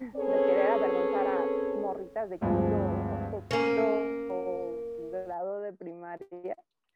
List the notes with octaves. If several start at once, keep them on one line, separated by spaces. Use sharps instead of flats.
C4 C#4 G#4 A4 B4 C#5
D2 G2 F3 G#3 C4
A#3 C#4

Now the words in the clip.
de querer avergonzar a morritas de quinto o sexto grado de primaria